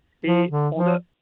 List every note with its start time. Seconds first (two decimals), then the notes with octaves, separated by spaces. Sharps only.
0.25 F3
0.50 D3
0.76 F3